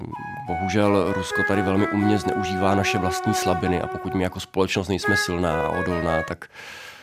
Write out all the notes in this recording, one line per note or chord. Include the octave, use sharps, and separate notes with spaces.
B5
G#5
F#5
D#5
B4
G#4
F#4
E4
F#4
F#4
G#4
B4
C#5
D#5
C#5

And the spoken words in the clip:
bohužel Rusko tady velmi umně zneužívá naše vlastní slabiny a pokud my jako společnost nejsme silná a odolná, tak